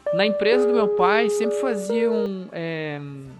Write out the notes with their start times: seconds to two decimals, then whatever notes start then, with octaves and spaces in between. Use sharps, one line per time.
0.06 D5
0.52 G#4
0.99 G#4
1.44 D5
1.90 A#4